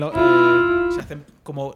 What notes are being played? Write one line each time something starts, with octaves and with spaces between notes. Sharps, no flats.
E4 F4